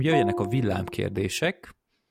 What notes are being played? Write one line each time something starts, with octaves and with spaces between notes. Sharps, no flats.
D#4 F4 D5 F5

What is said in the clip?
jöjjenek a villámkérdések.